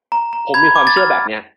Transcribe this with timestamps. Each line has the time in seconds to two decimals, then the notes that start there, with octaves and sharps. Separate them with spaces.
0.12 A#5
0.33 A#5
0.54 B5 G#6
0.76 D6
0.87 A6
0.97 F6